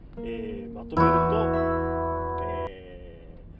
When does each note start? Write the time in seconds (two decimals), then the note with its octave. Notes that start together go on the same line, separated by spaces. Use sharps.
0.17 A#3
0.97 E2 E4 F#4
1.53 E5 B5 E6